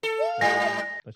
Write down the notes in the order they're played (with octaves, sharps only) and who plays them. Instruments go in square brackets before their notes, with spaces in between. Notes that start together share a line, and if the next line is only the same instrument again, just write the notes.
[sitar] A4
[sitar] G#2 G3 [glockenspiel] A#6